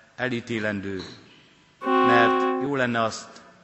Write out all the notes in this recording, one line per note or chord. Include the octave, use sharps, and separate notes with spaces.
C4 F#4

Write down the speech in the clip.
elítélendő, mert jó lenne azt